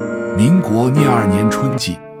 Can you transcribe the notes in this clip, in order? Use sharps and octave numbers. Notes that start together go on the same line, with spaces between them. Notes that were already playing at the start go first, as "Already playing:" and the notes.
Already playing: A#2 G#3 D#4 A#4
G#3 C4 D#4 G#4